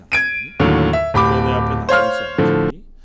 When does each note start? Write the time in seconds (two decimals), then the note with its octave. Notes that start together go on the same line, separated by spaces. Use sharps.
0.12 G#6 D7 D#7
0.60 D#2 A2 D3 F#3
0.93 E5
1.14 D1 G4 B5 D6
1.89 C5 C#5 F5 F6
2.38 A2 D3 F3